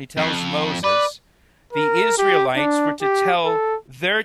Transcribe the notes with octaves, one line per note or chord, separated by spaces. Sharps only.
F2
B4 D5
A#4
G4
D4
G4
A4